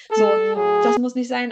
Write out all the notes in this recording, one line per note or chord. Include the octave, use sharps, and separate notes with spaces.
A4
A2 F#3 G#4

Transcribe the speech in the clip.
So, Nee. das muss nicht sein.